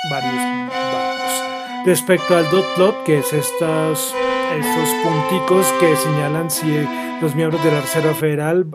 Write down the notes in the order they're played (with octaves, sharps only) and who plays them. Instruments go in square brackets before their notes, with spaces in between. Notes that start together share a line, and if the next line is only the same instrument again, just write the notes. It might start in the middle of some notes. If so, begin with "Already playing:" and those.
Already playing: [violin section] F#5
[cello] B3
[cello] C4 [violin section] F#5
[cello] C4
B3
[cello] C4 [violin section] D5
[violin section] B4
[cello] C4
[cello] C4 [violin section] B4
[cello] B3 [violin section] A4
[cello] C4
[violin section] G4
[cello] B3 [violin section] E4
[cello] C4 [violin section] E4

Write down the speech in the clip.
varios bancos. Respecto al dot plot, que es estas estos punticos que señalan si los miembros de la Reserva Federal